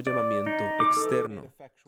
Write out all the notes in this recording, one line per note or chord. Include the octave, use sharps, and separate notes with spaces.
D5
D#4
D6
A4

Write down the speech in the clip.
llamamiento externo.